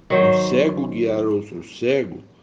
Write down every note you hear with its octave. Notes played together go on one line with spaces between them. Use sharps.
D#3 F#3 C5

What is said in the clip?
um cego guiar outro cego,